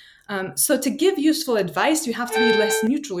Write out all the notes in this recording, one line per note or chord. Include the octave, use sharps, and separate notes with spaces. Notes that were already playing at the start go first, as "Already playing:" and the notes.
A4 G5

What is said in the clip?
Um, so to give useful advice, you have to be less neutral.